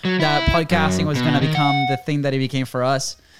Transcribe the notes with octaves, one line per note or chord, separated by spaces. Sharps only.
F#3
E4
F#2
B2
D#3
F#5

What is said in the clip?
that podcasting was gonna become the thing that it became for us.